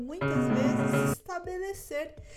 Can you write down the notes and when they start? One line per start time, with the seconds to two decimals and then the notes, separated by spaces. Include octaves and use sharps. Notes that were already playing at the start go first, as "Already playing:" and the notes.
0.21 C#3
0.35 B2
0.50 A2
0.64 B2
0.79 C#3
0.93 C#3